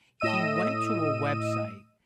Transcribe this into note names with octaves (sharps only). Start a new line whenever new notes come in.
A2 D#5 E6 D#7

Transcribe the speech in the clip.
He went to a website